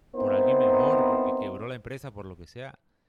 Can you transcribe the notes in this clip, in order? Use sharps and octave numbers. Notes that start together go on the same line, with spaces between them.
B3 C4 D#4 E4 A#4 C5